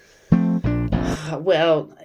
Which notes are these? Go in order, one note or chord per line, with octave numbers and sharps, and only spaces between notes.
F3 A3 C4
A#1 A#2 D3 D4
F1 A#1 F2 A2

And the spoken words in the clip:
Well,